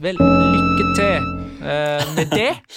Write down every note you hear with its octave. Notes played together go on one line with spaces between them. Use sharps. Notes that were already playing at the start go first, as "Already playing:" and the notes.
F1 C#4 E6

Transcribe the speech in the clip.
Vel, lykke til eh, med det.